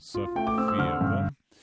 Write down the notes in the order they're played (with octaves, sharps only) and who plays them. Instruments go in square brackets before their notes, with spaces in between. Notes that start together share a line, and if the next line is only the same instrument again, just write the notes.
[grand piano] F4
A3 G5
D6
C4 E6
E6
D3 F6
G2